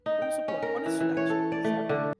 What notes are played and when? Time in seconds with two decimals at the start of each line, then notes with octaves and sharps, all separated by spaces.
0.06 D#4
0.22 G5
0.48 C#4
0.62 A#4
0.86 E3
1.00 E3
1.17 C#5
1.30 A4
1.52 D5
1.64 A3
1.89 D3